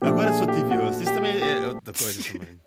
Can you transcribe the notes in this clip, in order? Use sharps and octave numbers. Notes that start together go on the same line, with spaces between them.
A#2 F3 A3 D4 G4
G#4
G4
F#4
G4
G4